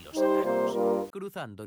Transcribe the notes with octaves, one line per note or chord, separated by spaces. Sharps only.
G3 D#4 G4 C5
C3 G3 A#3 F4 C5
G2 G3 A#3 F4 A#4